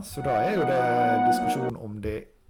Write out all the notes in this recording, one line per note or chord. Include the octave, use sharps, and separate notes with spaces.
F3 B3 D#4 F#5
F#3 A#3 D#4